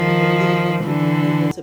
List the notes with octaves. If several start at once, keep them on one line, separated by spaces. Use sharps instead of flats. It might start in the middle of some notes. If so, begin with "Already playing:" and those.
Already playing: D#3 F3
D3 E3